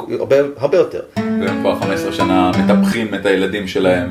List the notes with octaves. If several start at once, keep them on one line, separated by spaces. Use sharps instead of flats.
A3
C#4
E3
E4
G3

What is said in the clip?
הרבה, הרבה יותר. והם כבר 15 שנה מטפחים את הילדים שלהם.